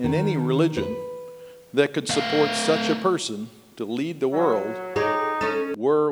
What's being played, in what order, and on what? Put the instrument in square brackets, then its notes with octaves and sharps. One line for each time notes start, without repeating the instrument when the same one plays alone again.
[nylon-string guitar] D#3
B4
[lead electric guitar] A3 F5
[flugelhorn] F#3
[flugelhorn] D#4 [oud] G4 G#4 C#5
[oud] C#4 A4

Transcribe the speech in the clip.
in any religion that could support such a person to lead the world were,